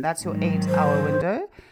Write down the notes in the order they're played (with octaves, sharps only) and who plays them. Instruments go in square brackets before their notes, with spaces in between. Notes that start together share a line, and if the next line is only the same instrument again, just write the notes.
[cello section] G#2 D#3 F#3
[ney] C5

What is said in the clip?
That's your eight hour window.